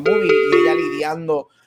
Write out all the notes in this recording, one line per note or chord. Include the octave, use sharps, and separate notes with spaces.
G4 A4
G4 A4
F4 G4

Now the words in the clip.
movie, y ella lidiando